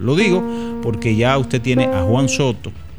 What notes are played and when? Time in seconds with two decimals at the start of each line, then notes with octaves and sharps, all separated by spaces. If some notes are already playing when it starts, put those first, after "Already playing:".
0.19 A#3
1.77 C4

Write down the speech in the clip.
Lo digo porque ya usted tiene a Juan Soto,